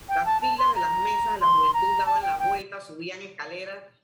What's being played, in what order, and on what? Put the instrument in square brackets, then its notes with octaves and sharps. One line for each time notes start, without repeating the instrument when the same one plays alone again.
[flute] G5
A5
A5
C6
A#5
C6
A#5
A5
G5
G5